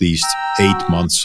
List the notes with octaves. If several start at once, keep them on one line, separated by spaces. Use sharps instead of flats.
G5 A#5 E6
F#4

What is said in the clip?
least eight months